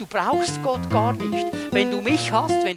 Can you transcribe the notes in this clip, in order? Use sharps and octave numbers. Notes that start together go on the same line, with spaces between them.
F4
D3
F2
A2
G#3
F4
D4
B3
A#2
F4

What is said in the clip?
du brauchst Gott gar nicht. Wenn du mich hast, wenn